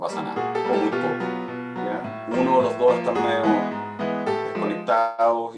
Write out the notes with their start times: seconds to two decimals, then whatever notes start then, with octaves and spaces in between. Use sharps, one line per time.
0.09 G3 A#3
0.36 A#2 F#4 G#4
0.55 G4 A4
0.64 G3 A#3
0.73 G4 A4
0.92 B2 F4 G4
1.20 F#3 B3
1.48 B2
1.76 F#3 B3
2.04 A2
2.31 F3 A#3
2.59 A2
2.88 F3 A#3
3.15 G#2 F#4 G#4
3.43 E3 G#3 B3
3.71 G#2
3.99 E3 G#3 B3
4.26 A2 G4 A4
4.55 F3 G#3